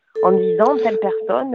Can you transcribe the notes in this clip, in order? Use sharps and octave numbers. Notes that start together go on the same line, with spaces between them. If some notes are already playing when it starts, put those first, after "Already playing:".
A4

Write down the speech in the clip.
en disant telle personne.